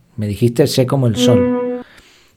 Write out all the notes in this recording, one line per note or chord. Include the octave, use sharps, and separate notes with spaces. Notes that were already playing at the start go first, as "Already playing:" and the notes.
B3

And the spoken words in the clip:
Me dijiste, sé como el sol.